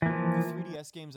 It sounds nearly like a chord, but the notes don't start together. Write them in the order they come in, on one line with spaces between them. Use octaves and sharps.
E3 A#3 F3